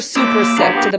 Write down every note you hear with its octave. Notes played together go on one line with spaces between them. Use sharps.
A#3 C#5 D6 E6
F3 F#3 A#3 D4 B5
A#3 B3 G4